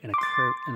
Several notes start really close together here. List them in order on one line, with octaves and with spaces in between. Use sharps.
D6 C6 A6